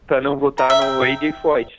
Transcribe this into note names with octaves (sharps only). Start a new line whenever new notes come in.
A#5
E5
G5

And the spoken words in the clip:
não votar no AJ Foyt.